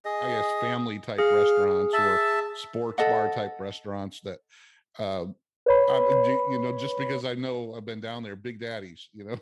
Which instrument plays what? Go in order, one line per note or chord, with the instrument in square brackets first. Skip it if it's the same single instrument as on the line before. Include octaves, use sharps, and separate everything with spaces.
[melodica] G#4 D#5
[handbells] G#4 [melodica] F5
[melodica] E5 A5
[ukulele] A4 D#5 F#5
[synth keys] B4 C#5 B5